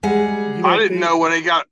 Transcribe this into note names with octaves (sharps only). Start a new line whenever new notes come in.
G3 G#3 G#4 F#5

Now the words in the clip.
I didn't think... know when he got.